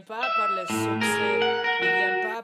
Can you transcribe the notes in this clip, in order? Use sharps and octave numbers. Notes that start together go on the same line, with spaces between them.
E5
A2
G#4 A#4
F#5
A#4
F#4